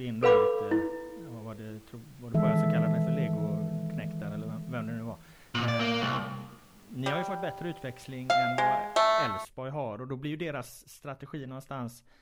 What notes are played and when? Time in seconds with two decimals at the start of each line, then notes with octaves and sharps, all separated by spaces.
0.23 A4 B4 F5 B5 D6
0.71 E4
2.34 D#3 E3 G#3 A4 E5
5.55 A#2
5.68 D5
5.79 A#3
6.02 C2
7.06 G3
8.30 F5
8.58 G#3
8.96 A3